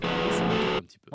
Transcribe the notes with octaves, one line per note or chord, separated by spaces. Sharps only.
F3 G#4 B4
A2
A2 F#4 A4